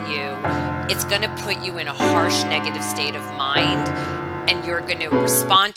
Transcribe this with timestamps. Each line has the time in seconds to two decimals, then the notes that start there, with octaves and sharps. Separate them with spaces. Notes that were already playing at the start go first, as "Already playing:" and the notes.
Already playing: A1 G#2
0.44 F1 F2 D3
2.00 G#2 G#3 D4 F#4
3.55 F#1 F2 D3
5.11 B2 A3 C#4 G#4 B4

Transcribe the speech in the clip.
you, it's going to put you in a harsh negative state of mind and you're going to respond